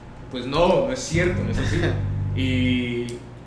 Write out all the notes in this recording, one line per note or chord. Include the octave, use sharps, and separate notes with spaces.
G1 F#2 A#2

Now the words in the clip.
Pues no, no es cierto, no es así. Y,